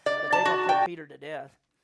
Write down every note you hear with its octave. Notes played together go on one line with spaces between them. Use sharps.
D5
A5
F#4
G5